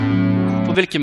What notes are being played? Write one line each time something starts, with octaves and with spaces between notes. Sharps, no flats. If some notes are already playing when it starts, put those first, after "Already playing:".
Already playing: A2 A3 B3 C#4
F#3
F#4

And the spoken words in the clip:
På hvilken